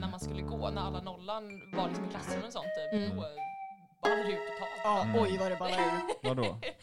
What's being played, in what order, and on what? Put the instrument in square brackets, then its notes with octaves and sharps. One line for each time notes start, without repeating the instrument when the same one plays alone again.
[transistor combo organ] D2
[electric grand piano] D7
F3 G#3 B3 C4 D#4 F#4
F#3 G#3 A3 C#4
G1 D2
F#2 F#3 C4 F#4 A#4 C#5
[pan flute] D#5
G5
[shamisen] G#4 [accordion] E5 A#5
[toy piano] E4 F4 F#5 [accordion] E5 E6 G6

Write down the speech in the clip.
när man skulle gå, när alla nollan var liksom i klassrummet och sånt, typ, Mm. då ballade ut totalt. Ja, Mm. oj vad det ballade ur. Vadå?